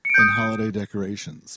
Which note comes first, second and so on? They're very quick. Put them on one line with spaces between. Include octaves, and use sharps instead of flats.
C#7 D7 G6 D#6